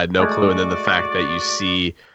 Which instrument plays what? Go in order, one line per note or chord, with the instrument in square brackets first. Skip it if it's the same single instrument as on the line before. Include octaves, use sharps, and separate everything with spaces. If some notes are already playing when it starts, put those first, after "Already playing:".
[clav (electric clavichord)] G#3 A3 [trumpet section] F#4 D5